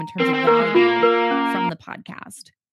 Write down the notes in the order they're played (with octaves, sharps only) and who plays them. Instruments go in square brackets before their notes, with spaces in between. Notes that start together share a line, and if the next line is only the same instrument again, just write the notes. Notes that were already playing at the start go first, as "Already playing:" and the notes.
Already playing: [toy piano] A#5
[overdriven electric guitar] C4 [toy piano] A#4
[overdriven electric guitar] C4
[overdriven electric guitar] A#3 [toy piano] A#4
[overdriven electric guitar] G#3
[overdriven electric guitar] A#3 [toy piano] F4
[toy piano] A#4
C#4